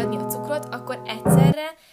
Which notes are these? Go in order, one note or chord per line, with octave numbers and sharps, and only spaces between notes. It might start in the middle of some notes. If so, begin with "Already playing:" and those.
Already playing: B2 G#3 B3
E2 C#3 G3 B3